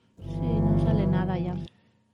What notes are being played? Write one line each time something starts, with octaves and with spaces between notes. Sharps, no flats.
G1 E3